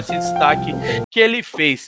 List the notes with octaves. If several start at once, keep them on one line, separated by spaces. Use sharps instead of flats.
F3 F5
F5
G5
C2
A4
A#2 A#4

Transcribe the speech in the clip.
esse destaque que ele fez.